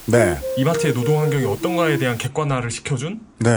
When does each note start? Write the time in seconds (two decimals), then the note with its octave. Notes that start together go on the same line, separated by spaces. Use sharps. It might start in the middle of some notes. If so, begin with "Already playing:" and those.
0.12 F4
0.42 C5
0.71 A#4
1.01 A#4
1.21 A#4
1.40 G4
1.60 E4